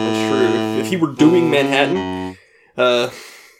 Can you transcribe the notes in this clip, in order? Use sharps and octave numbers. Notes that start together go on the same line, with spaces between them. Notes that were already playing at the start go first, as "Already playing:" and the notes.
Already playing: A2
B2
C#3
F#2